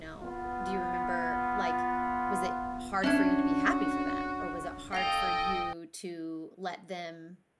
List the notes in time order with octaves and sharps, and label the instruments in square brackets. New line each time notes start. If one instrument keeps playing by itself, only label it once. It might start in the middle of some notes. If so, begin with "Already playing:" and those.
[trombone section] B3 F4
[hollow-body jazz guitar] C#4 D4 [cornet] F#4 [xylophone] E5 F#6 G#6
[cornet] A4 [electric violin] D#5 G5 [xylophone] F5 A#6 F7